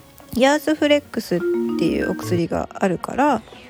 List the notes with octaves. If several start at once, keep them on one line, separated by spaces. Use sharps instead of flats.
F4
A#3
D#4
G6
A2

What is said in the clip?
ヤーズフレックスっていうお薬があるから